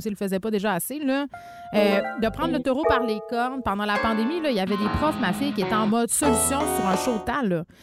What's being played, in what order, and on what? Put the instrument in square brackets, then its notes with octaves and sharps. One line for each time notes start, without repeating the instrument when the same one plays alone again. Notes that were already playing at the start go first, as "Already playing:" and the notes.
[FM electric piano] F5
A3 D#4 G#4 D5
C5 E5 F6 B6
G5
G1
E3 B3 C4
[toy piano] A4 A#4 E5 G#5
[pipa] G3 C5 C#5 [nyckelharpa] A3 D4
[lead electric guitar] A#3 C6
[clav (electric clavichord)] A1 G#2
[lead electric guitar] B1 G#3
[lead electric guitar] C3 E3 [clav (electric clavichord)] F#3
[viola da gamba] E2 [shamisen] C#4 A4 [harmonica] E5
[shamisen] C#3 [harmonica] D#4 [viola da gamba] F#4
[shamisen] F3 D4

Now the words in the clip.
s'ils ne le faisaient pas déjà assez, là. Euh, de prendre le taureau par les cornes. Pendant la pandémie, là, il y avait des profs, ma fille, qui étaient en mode solution sur un chautal.